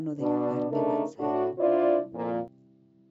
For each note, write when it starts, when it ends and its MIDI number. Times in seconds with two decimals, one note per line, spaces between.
0.20 0.66 47
0.20 0.66 62
0.71 1.04 49
0.71 1.04 57
0.71 1.04 62
0.71 1.04 63
0.71 1.04 70
1.19 1.46 45
1.19 1.46 62
1.19 1.46 66
1.59 2.00 62
1.59 2.00 64
1.59 2.00 65
1.59 2.00 72
1.59 2.00 74
2.13 2.38 41
2.13 2.38 46